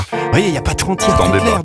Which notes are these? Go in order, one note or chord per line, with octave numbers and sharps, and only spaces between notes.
D3 F3 A#3
D3 A3 C4 D5
D5